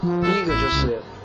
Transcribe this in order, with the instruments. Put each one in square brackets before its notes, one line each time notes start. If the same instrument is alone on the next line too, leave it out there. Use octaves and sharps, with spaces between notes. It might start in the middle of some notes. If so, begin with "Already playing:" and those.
[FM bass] F3
[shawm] A4
[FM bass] A1 [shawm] E4
[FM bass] C#2